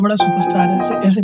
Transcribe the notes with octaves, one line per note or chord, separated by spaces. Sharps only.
F3 G5
G#5
F3
G5
B3
D#5
D#5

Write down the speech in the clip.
बड़ा सुपरस्टार है ऐसे ऐसे